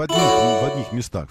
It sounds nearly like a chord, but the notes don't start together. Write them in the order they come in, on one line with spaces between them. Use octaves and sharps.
E4 A4 F#4 D5 C#5